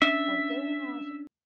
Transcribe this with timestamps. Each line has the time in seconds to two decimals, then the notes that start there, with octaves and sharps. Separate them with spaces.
0.02 C#4 D4 E5